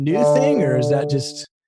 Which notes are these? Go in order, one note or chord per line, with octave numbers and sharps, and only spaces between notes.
D3
D3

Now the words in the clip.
new thing, or is that just?